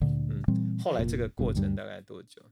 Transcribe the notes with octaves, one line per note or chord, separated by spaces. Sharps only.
D2 A#2 D3
A#2 E3 G3 C4
F1 A#2
F#1 G2 B2
D2 G2 G3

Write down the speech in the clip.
嗯，后来这个过程大概多久？